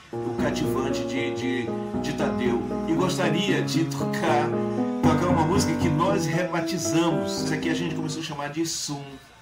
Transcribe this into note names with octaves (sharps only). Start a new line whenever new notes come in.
A#2
B1
A#2
C#4
A#2
A#2
G#3
B1
G#3
B1
G#3
C#3
G#3
C#3
C#3
G#3
A#2
G#3
B3
G1
G1
G1
G1
E3
E4
E4
E4
G3
G#1
G#1
G#1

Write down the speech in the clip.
o cativante de, de, de Tadeu. E gostaria de tocar, tocar uma música que nós rebatizamos. Essa aqui a gente começou a chamar de Sum.